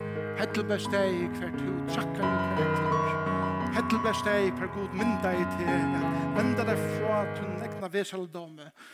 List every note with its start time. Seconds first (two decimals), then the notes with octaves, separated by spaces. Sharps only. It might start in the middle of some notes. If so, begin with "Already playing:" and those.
Already playing: G#2 D#3
0.15 D#3
0.50 G#2
0.85 E2 B5
1.20 E2
1.54 C#3
1.88 E3
2.22 F#2 B5
2.39 B5
2.57 D#3 B5
2.74 B5
2.86 B5
2.91 D#3 C#6
3.26 F#2 C#6
3.43 B5
3.60 E2 B5
3.77 C#6
3.90 C#6
3.95 B2 B5
4.05 C#6
4.12 B5
4.29 B2
4.63 E2
4.98 F#2 G#5
5.32 F#2
5.68 C#3 G#5
6.01 E3
6.36 G#2
6.70 D#3
7.05 D#3
7.39 G#2